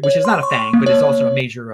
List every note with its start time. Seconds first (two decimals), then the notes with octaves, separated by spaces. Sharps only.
0.03 C#5
0.25 C6
0.43 C#6
0.73 A#3
0.86 C#5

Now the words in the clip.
which is not a FANG, but it's also a major